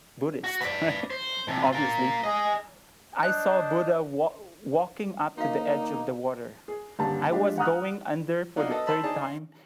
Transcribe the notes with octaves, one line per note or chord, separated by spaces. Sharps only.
F#4
B4 D5
C5
C3 F3
F4 A#4
G#4 D#5
D4 C5 D#5 F#6
D#3 A#3 D#4 F#4 F5
G#4
D#1 G2 D3 A5
G#3 D4 F4 G4
F#5 A#5 D#6 F6 F#6
F#3 D4 D#4 F4 F#4 D5
B3 A4 D#5
C5 A5 B5 E6
D4 D#4 G#4 A5
C6